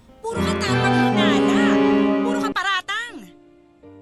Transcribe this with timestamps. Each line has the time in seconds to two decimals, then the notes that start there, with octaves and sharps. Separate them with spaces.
0.31 F2 G3 G#3
0.68 B2 B3 A4 G5
1.12 G3 G#3 C#4